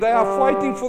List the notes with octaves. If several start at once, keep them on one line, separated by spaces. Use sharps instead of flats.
G3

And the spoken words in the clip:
They are fighting for